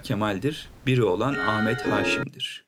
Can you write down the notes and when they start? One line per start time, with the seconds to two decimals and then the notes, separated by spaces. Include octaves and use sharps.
1.31 G#4 F#5 F6 A#6
1.85 F2 C#4 D#4 G#4 A#4 G#6 D#7